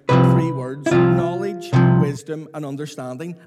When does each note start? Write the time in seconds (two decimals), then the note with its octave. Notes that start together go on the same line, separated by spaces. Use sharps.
0.09 C2 C3 F3 B4
0.86 E4
0.91 C2 C3 F3 F4
1.73 C2 C3 F3